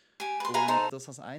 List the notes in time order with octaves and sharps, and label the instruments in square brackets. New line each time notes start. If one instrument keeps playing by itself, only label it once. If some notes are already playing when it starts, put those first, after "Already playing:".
[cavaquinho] G4 G#5
B4 C6
B4 F5 G#5 A#5
D#4 A4 C5 A#5